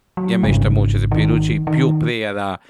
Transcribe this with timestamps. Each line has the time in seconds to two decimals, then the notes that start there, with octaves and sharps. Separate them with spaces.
0.17 F#3
0.43 G#1 G#2 C#3 G3
1.12 D#3
1.67 D#3